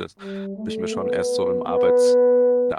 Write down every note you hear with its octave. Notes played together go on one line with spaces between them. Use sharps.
G3
A3
B3
B3